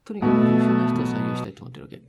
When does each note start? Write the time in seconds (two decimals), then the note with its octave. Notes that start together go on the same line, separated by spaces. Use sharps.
0.21 B2 A3
0.95 F#3